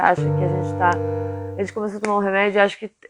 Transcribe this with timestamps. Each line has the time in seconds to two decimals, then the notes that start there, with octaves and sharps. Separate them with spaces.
0.17 G2 D3 A#4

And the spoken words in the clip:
acha que a gente está. A gente começou a tomar um remédio e acha que